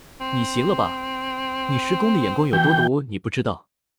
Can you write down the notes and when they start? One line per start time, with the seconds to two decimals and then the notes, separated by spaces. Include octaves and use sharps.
0.21 C4
2.53 B2 E3 G5 G6